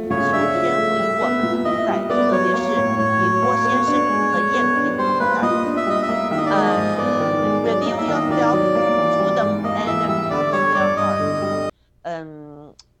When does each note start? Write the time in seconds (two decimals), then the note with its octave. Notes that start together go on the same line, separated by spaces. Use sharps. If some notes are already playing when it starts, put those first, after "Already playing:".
Already playing: F3 A3
0.10 C#3 C#5
0.32 D4 E5
0.55 F3
0.77 A3
0.99 G3
1.21 B3
1.43 A#2
1.65 E4 D#5
1.88 G3
2.10 B3 D5
2.32 F#3 C#5
2.54 A#3 C#5
2.76 A2 C#5
2.98 A2 C#5
3.21 F#3
3.43 A#3
3.65 B3
3.87 D4
4.09 G#3
4.32 G#3
4.54 B3
4.76 D4
4.98 G3 C5
5.20 A#3 B4
5.42 A#2 D#5
5.65 D4
5.77 E5
5.86 G3 D#5
6.03 E5
6.09 A#3
6.31 D#3 E5
6.38 D#5
6.46 D5
6.53 G#3 D#5
6.65 D#5
6.76 G#2
6.98 B3 D5
7.20 D#3
7.42 G#3
7.64 F#3 D5
7.81 D#5
7.86 A#3
7.98 E5
8.08 D#3
8.15 D#5
8.30 D#3 D5
8.53 F#3
8.75 A#3
8.98 E3
9.19 G3
9.42 G#2
9.64 A#3 D#5
9.86 E3 E5
10.08 G3 E5
10.30 D3 D5
10.52 G3 C#5
10.74 G2 D5
10.97 G2 D#5
11.19 D3
11.42 G3